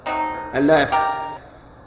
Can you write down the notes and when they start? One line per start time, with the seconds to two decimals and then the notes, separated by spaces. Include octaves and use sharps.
0.06 C3 F#3 A3 D#4
0.92 G4 A#4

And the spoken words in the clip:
أن لا يفعل.